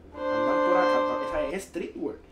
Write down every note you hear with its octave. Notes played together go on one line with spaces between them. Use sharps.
D4 C5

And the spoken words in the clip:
andan por acá. Esa es streetwear.